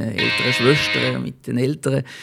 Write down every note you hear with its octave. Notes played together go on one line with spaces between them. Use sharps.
D#4 C5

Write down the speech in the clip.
älteren Schwestern, mit den Eltern.